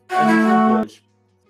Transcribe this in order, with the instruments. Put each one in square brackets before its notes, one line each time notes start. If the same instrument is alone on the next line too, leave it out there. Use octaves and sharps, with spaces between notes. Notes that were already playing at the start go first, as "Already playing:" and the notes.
[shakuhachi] F#4
[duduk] A3
[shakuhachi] E4
F#4